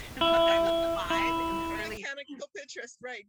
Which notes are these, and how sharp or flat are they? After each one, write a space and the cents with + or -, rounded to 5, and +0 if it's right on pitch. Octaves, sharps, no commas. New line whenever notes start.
E4 +20
E4 +5